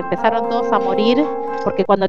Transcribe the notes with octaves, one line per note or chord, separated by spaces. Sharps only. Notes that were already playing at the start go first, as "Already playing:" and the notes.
Already playing: C4 C5
A#3 A#4
C4 C5
C4 C5
C4 C5
C4 C5
C#4 C#5
C4 C5